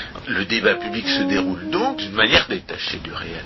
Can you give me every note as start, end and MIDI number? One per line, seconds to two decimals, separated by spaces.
0.69 0.91 65
1.03 1.51 61
1.62 2.08 63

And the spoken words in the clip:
Le débat public se déroule donc d'une manière détachée du réel.